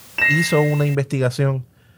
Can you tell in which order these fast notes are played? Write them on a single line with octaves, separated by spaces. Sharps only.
E7 A#6 C7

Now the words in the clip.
hizo una investigación